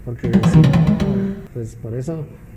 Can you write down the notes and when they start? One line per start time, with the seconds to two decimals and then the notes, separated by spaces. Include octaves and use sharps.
0.24 E3
0.33 G3
0.43 E3
0.54 D#3
0.64 C#3
0.73 E3
0.87 G#3
1.00 G3